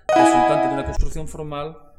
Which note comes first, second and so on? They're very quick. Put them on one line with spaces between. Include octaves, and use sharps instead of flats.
D#5 F#5 E4 G#5